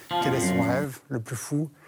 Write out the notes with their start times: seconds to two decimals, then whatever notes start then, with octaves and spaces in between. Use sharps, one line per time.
0.11 F3
0.21 F2
0.32 F2
0.42 F#2